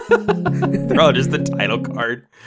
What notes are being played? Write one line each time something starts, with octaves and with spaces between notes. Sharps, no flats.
G#3
F3
C#3
C#4
A#3
F3
C#3
C#4
A#3
C4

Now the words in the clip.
they're all just the title card.